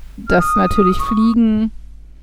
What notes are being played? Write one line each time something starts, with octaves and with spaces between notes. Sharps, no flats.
F6
D#6
C#6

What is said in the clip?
dass natürlich Fliegen